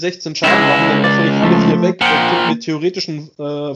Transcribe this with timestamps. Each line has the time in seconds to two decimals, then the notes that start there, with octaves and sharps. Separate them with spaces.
0.44 C#2 G#3 E4
1.04 D5
1.42 F3 A3
2.01 A#2 F3 F#5 G5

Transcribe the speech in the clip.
16 Schaden machen, dann opfere ich alle vier weg, äh, könnte mir theoretisch einen äh,